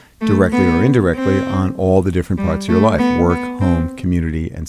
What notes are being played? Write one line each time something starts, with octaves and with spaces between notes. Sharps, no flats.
A3
B3
C4
G3
A3
B3
B3
C4